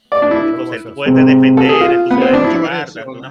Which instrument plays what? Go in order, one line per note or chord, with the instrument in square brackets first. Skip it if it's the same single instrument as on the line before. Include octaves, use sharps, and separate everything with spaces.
[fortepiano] D5
D4
E4
[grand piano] C3 G#3 C4
[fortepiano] A4
G#4
F4
B3
C4
D4
E4